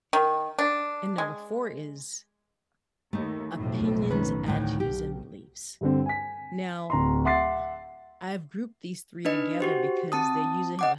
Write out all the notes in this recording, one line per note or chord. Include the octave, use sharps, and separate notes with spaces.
D#3
D4
G#3
D#2 A3 D#4
B1 F2 A2
D#3 C#4 B4
D2 A2 D#3
B1 G4
G2 D3 C4
G#5 B6
D1 A#5 C6
E5 F#5 C6 D6 A6 C7
D4 D#4 B4 D#5
F#4 G4 C5
C4 A5 D#6
D#5 F#5 D6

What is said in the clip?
And number four is opinions, attitudes, and beliefs. Now, I've grouped these three together because they usually have a